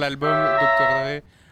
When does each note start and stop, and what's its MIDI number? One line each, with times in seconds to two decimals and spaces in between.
0.23 1.12 65
0.23 0.55 67
0.23 1.12 73
0.23 1.12 76
0.23 0.96 88
0.58 0.98 82